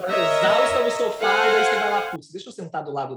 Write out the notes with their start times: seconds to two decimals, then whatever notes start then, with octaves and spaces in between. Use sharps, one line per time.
0.10 A#4 C#5 D#5 E5 A#5
1.22 A4 C5 F5 F#5 G#5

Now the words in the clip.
Tá exausta no sofá e daí você vai lá, putz, deixa eu sentar do lado